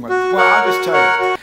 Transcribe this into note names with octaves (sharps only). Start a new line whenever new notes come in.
F#4
A#4 C#5 F#5
F#4
A#4 C#5 F#5
F#4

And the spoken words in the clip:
What? Well, I'll just tell you.